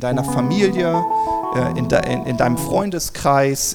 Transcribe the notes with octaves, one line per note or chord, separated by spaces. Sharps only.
C#3
B3
C#2
B3
E4
A4
A4
E4
F#4
E2
A3
F#4
E4
E4
E3
C#3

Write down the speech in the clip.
deiner Familie, äh, in, de, in, in deinem Freundeskreis,